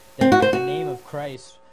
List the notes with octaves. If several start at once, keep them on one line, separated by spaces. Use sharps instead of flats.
C4
F#4
C5
F#4